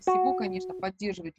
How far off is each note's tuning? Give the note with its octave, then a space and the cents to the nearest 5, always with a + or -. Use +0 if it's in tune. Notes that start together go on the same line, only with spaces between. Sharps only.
F#4 -5